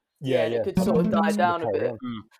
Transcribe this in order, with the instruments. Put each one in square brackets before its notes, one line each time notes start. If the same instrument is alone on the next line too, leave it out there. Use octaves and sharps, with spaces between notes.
[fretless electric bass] F#3
A3
F3
A3
G#3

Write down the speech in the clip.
Yeah, and it could sort of die down a bit. Mm.